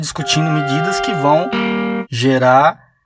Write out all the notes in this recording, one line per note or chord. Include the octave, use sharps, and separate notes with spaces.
G4 F5
G3 A#3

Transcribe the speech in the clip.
discutindo medidas que vão gerar